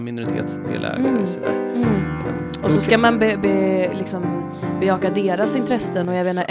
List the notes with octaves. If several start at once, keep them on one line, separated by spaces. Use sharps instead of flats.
G2 D3 F3 B3
G2 D3 F3 B3
G3 B3 D#4 G4 C5
G3 B3 D#4 G4 C5
D#2 D3 F3 B3
D#2 D3 F3 B3
D#2 D#3 B3 D4
D#2 D#3 B3 D4
G#2 D#3 B3 D#4
G#2 D#3 B3 D#4
G2 D3 F3 C4
G2 D3 F3 C4
D#3 G#3 D4 G4
D#3 G#3 D4 G4
C3 F3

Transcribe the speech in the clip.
minoritetsdelägare Mm. sådär. Mm. Ehm, Och så ska man be, be, liksom bejaka deras intressen och jag menar Exakt.